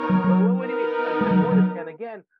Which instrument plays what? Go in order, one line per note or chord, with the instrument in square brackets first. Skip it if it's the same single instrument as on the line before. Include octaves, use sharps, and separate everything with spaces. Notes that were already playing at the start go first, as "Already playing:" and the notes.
Already playing: [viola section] B3 D#4 A#4 C#5
[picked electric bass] F#3
F#3
[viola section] B3 D#4 A#4
[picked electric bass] G#3
F#3
F3
F#3